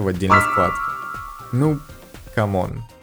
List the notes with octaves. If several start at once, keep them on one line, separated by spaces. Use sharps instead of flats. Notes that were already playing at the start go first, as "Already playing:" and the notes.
C#6 D6 E6 F6 B6